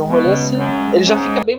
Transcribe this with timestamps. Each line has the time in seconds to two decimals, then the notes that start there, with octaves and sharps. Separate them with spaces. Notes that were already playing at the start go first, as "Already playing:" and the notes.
Already playing: G#3
0.09 B2 B3
0.25 C#3
0.41 G#3
0.56 F#2 C#4
0.72 G#3
0.88 G#3
1.04 G#2 C#4
1.20 G#3